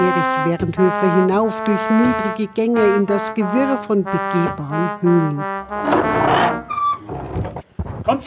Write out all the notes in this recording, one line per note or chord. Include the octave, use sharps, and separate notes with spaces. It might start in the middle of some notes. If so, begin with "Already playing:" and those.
Already playing: C4
G#3
A3
A#3
A3
G#3
G3
G#3
G3
G3
G#3
A3
A#3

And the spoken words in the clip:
Erich Wernhöfer hinauf durch niedrige Gänge in das Gewirr von begehbaren Höhlen. Kommt